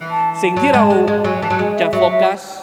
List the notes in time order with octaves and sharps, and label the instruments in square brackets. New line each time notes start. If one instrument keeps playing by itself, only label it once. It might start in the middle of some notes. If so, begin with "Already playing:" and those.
Already playing: [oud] E3
[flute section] A5
A5
[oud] F#3
G#3
G#3
G#3
[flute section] A5
[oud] F#3 [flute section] G#5
[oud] E3 [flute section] A5
[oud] F#3
[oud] G#3 [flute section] G#5
[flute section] E5
[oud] F#3 [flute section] E5
[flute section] E5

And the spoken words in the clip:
สิ่งที่เราจะโฟกัส